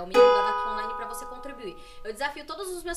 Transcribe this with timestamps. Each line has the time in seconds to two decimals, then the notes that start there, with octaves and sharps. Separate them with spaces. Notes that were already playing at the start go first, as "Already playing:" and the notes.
0.14 G#4 B4